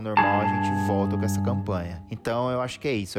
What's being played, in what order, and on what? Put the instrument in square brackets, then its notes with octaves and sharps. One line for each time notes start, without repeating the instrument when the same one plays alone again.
[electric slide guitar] G2 C3 G#4 A5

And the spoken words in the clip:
normal a gente volta com essa campanha. Então eu acho que é isso.